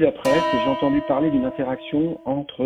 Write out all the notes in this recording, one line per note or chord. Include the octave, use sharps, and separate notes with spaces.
D#4 E4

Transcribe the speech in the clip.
la presse et j'ai entendu parler d'une interaction entre